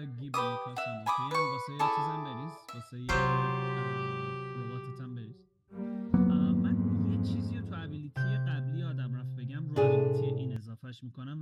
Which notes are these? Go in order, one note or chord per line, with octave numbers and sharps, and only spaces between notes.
G4 B4 D6 D#6
E5 F#5
G#5 B5 D6 D#6
B4 C#6
E4 G#4 A4 D5
E5
D#2 C3 F#3 F4 G4 C5
G3 A#3
F2 G#2 F#3 A#3 B3
C3 G6
A2 C3 D4 G#4